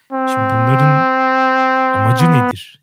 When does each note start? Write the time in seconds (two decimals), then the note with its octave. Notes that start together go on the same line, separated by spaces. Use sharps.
0.13 C4
2.19 B3